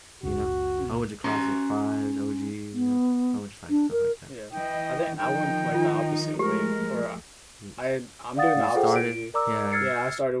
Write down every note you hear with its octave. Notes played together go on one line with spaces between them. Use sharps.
F#1 C#2 C#3 F#4
C#4 A#5 C6
B3
D4
A#4
E3 D#5 G5
D#3 F3 D#4 G5
F4
F3 G#3 A3 G4 A#4
D5 F5 F#5 D#6 A6
F4 G#4 A4 C5 F#5 G5
D7
A#4 D5 A#5 D6 E6
E6 F6 G#6 A6 C7 C#7